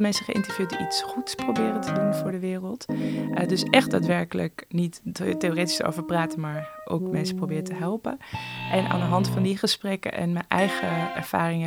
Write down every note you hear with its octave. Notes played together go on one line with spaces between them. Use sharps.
C6
C5
A#4
G4
C4
F#3
D#3
D#3 G#3 B3 C4 D#4 A#5
D#4
D#5
F#3
B1 A5
C4 F4 F5 G5 C6 A#6